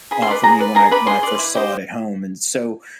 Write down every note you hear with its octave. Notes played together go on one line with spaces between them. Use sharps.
G#4 B5
C6
B4 D5 B5
G#4 A#5
B4 D5
G#4 A#5
B4 D5 B5
G#4 C6
B4 D5
E4
G4 C5 D#5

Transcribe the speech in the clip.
Uh, for me when I when I first saw it at home, and so,